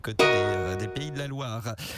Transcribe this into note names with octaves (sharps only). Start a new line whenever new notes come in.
F#4 A#4 D#5